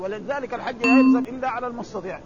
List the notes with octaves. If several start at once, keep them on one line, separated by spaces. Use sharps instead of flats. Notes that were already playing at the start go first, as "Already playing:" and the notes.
C4